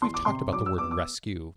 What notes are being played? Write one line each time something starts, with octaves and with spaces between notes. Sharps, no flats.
E2 C6
D6
C3 C6
F#3 D6
E6
B3 D6
D6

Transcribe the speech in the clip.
we've talked about the word rescue